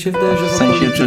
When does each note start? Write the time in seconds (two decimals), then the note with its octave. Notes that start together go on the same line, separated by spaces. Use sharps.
0.14 B4 D5